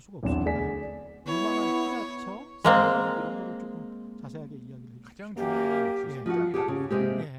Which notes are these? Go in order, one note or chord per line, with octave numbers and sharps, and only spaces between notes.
B1 E2 C4 D4 E7
D2 G#4 D5 G#5 B6
B3 E4 C#5
G#3 A#3 C4
F#2 A#3 G4
F3 D#4 F#4 F#5
G4 G#4 F#5 A5
C#3
C3 G#3 A#3 C4 G4